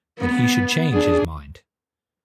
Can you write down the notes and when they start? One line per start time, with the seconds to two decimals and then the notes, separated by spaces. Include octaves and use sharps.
0.19 B3
0.92 D4 G#4